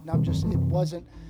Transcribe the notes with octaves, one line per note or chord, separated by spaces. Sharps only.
B2 D#3 G3 C4
E1 F#2 D#3 C4
G1 F3 A3
F#2 C3 E3 C4
D#3